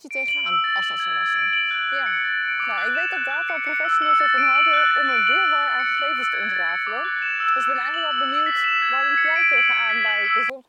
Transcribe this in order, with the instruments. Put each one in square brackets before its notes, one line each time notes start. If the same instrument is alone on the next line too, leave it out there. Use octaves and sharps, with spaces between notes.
[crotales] D7
F#7
E6
A6
F#7
G#6
G#6
D7
F#7
F#6
F#6
C#7
A6
D7
D6
F#6
E7
F#6
F#6
C#7
C#7
E6
E6
A6
D7
F#7
F#6
A6
D7
F#7
E6
A6
C#7
F#7
E6
G#6
A6
C#7
D6
F#6
E7
E6
E6
A6
F#7
E6
E6
B6
E7
G#6
G#6
C#7
D7
F#7
G#6
B6
F#7
E6